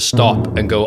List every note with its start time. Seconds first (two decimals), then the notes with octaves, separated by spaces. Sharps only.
0.13 B2
0.17 A2
0.36 F#2
0.54 E2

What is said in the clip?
stop and go,